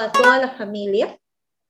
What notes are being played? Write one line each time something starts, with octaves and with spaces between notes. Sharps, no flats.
C#5
B4